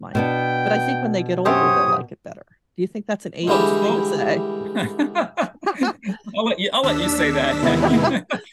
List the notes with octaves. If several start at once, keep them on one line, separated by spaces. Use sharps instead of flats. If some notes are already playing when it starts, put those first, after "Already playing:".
B2 B3 D4 G5
F#2 G4 C5 C#5 D#6
D3 E3 G3 G#3 E4 G4
D#2 D4 E6 B6
E2 C3 D#3 G#3 B3 E4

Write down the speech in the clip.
Mike, but I think when they get older, they'll like it better. Do you think that's an ageist well, well, thing to say? I'll let you. I'll let you say that.